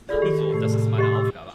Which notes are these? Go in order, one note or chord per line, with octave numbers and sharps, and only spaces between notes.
F4 G#4 A4 D5
D#3 G4
A2 C3 A3
G4 D#5 C6
D6 E6